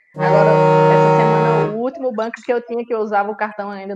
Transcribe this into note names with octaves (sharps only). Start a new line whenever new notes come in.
D#3 F#3